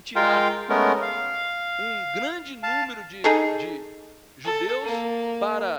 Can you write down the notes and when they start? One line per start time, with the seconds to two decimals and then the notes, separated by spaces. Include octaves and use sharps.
0.16 G#3 F4 A#4 F5 G5
0.69 G#3 A3 B3 C#4 A#4
1.02 F5
2.63 F5 A5
3.24 D#4 G#4 A4
4.44 A4
4.84 A#3